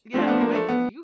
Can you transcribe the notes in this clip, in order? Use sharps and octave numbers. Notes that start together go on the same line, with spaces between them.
F3 A3 C4 D4
B3
A#3
A3
B3